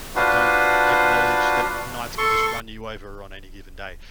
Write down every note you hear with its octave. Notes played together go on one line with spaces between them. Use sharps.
D4 F4 F#4 B4 C5
A4 C6 C#6